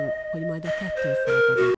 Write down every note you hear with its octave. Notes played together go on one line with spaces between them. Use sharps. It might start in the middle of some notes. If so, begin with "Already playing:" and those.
Already playing: D#5
D#5
C5
A#4
F#4